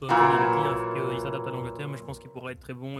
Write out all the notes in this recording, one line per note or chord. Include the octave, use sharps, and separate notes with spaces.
A#2 E3 F#3